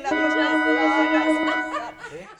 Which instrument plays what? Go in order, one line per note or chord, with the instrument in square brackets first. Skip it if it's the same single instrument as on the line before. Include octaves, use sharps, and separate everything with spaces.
[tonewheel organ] D#4 [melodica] F#5 B5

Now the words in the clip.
la vi empezar, la vi empezar.